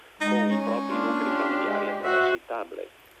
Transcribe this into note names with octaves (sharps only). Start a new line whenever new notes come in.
G#3 D#4
C#4
A#3 D4 F4
G4
G#3
F#4 C5 E5